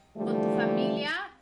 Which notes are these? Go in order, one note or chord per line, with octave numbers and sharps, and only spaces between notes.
D3 E3 F3 G3 A3